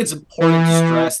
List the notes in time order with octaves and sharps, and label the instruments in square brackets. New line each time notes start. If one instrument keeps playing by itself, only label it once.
[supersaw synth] E3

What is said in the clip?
it's important to stress